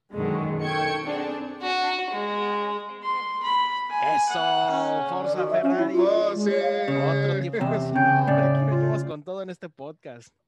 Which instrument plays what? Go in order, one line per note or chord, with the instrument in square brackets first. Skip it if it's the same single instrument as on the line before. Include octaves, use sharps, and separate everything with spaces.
[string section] F#2 B2 D3 D#3 F#3 G#3
D#3 A4 G5 C#6 G#6 C#7
C4 D4 G#4
[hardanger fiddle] F#4
G#3
[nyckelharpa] C6
B5
G#5
F#5
C#4
[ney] D5
F#4
E5
C#4
E4
F4
D5
D5
G#3
C#5
F5
[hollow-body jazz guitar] C#3
E2 C3
[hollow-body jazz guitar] C#3 [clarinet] G5
[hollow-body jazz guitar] A2 C#3 [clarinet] D5
[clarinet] F4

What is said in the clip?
Primero fue Ferrari y ahora es Red Bull. Eso, Forza Ah, Ferrari. tifosi. Otro tipo, sí, no, hombre, aquí venimos con todo en este podcast.